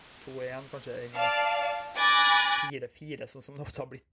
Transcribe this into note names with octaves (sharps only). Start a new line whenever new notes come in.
D5 F5 A5
G#5 B5 D6 F#6 A6 A#6